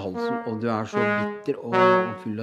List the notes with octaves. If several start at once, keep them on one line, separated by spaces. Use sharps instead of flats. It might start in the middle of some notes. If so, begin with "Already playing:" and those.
A#3
G#3
F#3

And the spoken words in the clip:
halsen, og du er så bitter og, og full